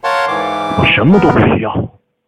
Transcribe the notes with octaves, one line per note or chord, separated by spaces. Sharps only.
A#4 C#5 F5 F#5 A5 C6
G#2 E3 D6
B3 A#4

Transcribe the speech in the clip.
：“我什么都不需要，